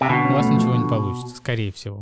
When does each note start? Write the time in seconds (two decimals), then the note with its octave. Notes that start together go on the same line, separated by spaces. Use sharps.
0.01 C3
0.09 B2 D3
0.25 C#4
0.40 A3
0.56 F3
0.72 D3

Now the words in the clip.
у вас ничего не получится, скорее всего.